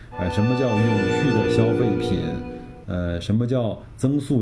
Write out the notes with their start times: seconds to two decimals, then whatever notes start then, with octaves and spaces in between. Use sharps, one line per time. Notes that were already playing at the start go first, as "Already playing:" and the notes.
0.12 B3 D4 A5
0.77 A#1 A#4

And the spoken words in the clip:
呃，什么叫永续的消费品？呃，什么叫增速？